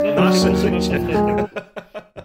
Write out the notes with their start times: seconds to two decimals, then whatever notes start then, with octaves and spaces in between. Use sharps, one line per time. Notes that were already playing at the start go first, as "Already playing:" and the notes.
Already playing: D4
0.18 F#3
0.42 D#2
0.66 D#2
0.90 A#1
1.14 G#3